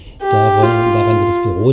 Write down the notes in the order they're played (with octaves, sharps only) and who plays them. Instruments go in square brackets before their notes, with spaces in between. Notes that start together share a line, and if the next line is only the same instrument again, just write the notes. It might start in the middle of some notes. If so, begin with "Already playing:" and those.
[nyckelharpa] G4
F4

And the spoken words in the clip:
daran, daran wie das Büro